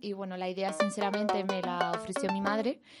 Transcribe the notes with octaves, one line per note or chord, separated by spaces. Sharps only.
D#3
D5
A#4
G#3
F#3
B4
B3
F#5
A3
C#4
A5
C#4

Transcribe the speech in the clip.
y bueno, la idea sinceramente me la ofreció mi madre,